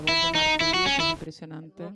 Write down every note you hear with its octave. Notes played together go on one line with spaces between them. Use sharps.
E4
D#4
E4
F#4
C#4
E4